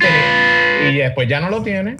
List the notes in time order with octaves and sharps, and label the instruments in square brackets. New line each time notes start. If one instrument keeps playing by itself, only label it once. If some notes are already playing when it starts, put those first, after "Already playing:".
[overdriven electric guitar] F4 B4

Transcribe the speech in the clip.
tenía. Y después ya no lo tiene.